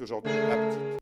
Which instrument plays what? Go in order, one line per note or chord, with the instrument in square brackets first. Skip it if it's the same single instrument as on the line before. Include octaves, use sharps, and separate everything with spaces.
[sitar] C#3 G#4 A#4 [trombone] A3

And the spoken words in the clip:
aujourd'hui haptiques